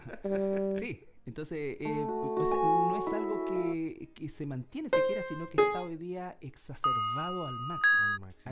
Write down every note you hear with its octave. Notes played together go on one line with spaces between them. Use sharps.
G3
A3
F#4
F#4
G#5
C#5
E4
F5
C5
G#4
D#6
G#6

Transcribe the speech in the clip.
Sí entonces eh, no es algo que, se mantiene siquiera sino que está hoy día exacerbado al máximo al máximo.